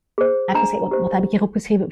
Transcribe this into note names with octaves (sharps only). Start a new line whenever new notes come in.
G#4 C5
D4 A#5
G4 C5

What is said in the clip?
even kijken, wat, wat heb ik hier opgeschreven?